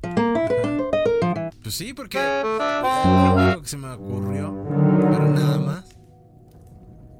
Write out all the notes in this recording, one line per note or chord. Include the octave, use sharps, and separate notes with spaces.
F3
A#3
E4
B4
D4
C5
D#5
A#4
F3
E3
C#4 G#4
A3
D4 E5
C5 G5
F#2
F#4 E5 F5
G2
D3 D#3 F#3